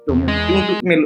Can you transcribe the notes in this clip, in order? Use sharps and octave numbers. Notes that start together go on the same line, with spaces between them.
E2
G#3